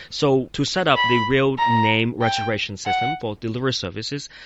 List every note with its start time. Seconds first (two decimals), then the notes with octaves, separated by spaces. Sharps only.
0.97 B5
1.59 A#5
2.22 G5
2.86 F#5